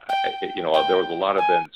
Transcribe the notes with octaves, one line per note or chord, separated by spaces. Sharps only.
G5
G5
G#5